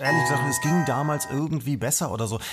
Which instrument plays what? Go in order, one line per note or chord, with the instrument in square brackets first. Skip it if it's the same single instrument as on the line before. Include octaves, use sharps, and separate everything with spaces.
[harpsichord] B2 E4 G#5 [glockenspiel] A5 B5 A#6
[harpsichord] D#5 E5 G5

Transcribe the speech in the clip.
ehrlich gesagt, es ging damals irgendwie besser oder so.